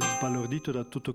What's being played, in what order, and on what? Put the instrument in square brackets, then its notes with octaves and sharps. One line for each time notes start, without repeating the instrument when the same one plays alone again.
[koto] C4 G4 C5 [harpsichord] D#6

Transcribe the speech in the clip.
sbalordito da tutto